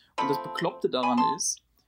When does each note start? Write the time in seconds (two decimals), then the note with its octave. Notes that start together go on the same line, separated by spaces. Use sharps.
0.18 F3 A3 C4 B5
1.03 G#5 B5
1.17 A5 C6